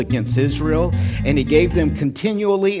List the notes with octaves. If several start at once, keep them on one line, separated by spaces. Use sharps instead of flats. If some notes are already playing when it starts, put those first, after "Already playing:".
Already playing: D2
A#2 B3
D4
B3
A#2
D4
A#1
B3
A#1
F#2 A#3
G#1
G#3
D3
A#3
G#1
D#2 G#3